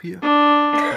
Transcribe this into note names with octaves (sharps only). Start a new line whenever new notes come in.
D4